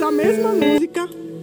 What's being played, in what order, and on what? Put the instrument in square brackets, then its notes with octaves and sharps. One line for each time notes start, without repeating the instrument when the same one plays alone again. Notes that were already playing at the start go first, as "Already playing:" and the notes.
Already playing: [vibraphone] G#4
[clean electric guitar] A3
[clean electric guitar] D4 [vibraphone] G#4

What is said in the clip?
a mesma música,